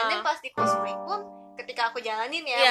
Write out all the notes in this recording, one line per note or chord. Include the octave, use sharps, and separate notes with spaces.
G3 A#3 D4